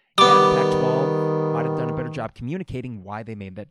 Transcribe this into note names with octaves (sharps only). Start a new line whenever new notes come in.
D#3 G3 B3 D6